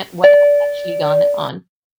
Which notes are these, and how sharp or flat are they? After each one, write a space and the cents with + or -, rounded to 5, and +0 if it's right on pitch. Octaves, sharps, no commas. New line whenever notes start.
D5 -20